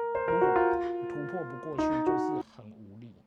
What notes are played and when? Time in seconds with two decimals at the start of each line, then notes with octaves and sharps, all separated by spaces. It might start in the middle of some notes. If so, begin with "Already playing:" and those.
Already playing: A#4
0.15 C5
0.28 A#4
0.41 F#4
0.56 F4
1.78 D#4
2.07 F#4